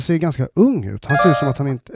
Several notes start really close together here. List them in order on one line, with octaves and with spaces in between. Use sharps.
G#5 F5 D5 D#5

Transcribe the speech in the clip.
ser ganska ung ut. Han ser ut som att han inte...